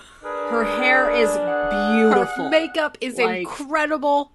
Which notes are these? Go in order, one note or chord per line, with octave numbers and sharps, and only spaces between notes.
D4 G#4 A#4 B4
G#4 F#5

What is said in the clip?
her hair is beautiful. Her makeup is Like- incredible.